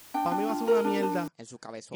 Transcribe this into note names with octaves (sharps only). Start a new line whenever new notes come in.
D4 G5
D4
F4
A#4
D4
D4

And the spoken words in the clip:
para mí va a ser una mierda en su cabeza.